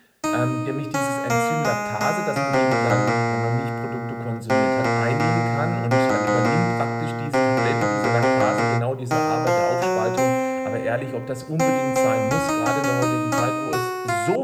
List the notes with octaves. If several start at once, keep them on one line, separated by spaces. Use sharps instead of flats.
D#4
C#4
A#3
G#3
G#3
C#3
C3
A#2
G#2
A#2
C3
A#2
A#2
C3
G#2
G#2
A#2
C3
A#2
G#2
A#2
C3
G#2
A#2
D#3
F3
F#3
C4
C4
C4
C#4
D#4
C#4
C#4
D#4
C#4
D#4
F#4
F4